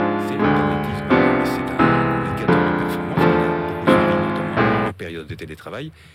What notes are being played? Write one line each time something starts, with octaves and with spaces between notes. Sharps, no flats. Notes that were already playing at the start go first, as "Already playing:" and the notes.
Already playing: G#2 F3 G#3 D4 F4
D2 D3 G#3
C2 C3 F3 B3 D4
C2 C3 E3 G#3 B3
F2 D3 F3 G#3
E2 D3 F3 A3
G#1 G#2 F3 G#3 C4
B1 A2 G#3 B3